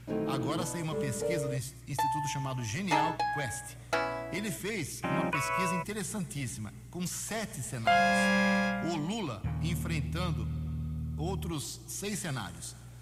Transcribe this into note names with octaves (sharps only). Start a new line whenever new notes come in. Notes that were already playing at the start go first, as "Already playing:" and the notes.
D#3 E3 F#3 A3 C4 D#4
B2 B3 D4
G3 G#3 A4
D3 A#4 D5
A5
D4 D#4 G#4 A4
G#5
E3 B3 C#4 E4
F3 G3 C4 C#4 D#4
B4 C#5 E5 C#6
G3 C5 F5 G#5
D#2 A#2 C#3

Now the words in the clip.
Agora saiu uma pesquisa do instituto chamado Genial Quest. Ele fez uma pesquisa interessantíssima, com sete cenários. O Lula enfrentando outros seis cenários.